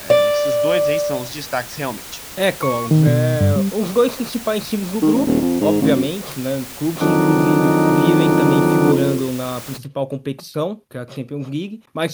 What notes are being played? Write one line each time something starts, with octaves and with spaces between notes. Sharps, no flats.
D5
C#6
D#3
B2
G2
G3
D#3
A1
D#1
F2
G#2
A1
F#2
F2 D#3 F#3 D4 D#4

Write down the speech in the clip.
É, esses dois aí são os destaques realmente. É, Cláudio, é, os dois principais times do grupo, obviamente, né? Clubes que inclusive vivem também figurando na principal competição, que é a Champions League, mas